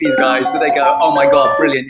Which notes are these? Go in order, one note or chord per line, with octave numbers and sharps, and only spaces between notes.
C5
C#4
C#6
F#5
F5
F5
A5
A5
C#5
D6
D#5
E4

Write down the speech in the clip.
these guys, do they go, oh my God, brilliant,